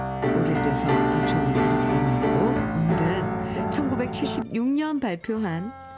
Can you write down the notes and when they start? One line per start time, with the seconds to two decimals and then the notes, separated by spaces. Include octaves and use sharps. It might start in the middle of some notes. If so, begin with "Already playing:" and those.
Already playing: C2
0.22 B2 A3 D4 G4
0.55 C2
0.88 B2 A3 D4 G4
1.22 C2
1.55 B2 A3 D4 G4
1.88 C2
2.22 B2 A3 D4 G4
2.56 A1
2.89 G2 F#3 A3
3.22 A1
3.56 G2 F#3 A3
3.88 A1
4.23 F#3 A3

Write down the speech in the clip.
오래돼서 더 좋은 우리들의 명곡 오늘은 1976년 발표한